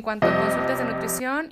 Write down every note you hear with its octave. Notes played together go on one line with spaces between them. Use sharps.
F2 C3 G3 D#5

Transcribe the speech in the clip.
cuanto a consultas de nutrición,